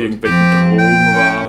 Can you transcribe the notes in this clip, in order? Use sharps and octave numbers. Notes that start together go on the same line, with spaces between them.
F2 C4 G4
G5
C#4